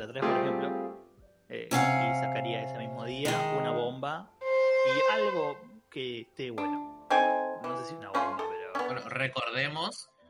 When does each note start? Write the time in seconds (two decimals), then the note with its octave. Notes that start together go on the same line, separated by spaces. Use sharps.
0.22 G3 A3 C4 F4 G4 G#4
1.71 C3 C#4 F5 F#5
3.25 D#3 G#3
4.43 C5
6.58 D4
7.10 C4 D#4 A4 G#5
7.64 E3
8.14 A3 C#4 F4 C6
8.39 A4
8.75 B3 C#4